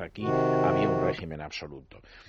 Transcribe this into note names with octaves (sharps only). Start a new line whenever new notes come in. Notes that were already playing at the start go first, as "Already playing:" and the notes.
C3 D#3 F#4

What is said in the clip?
aquí había un régimen absoluto.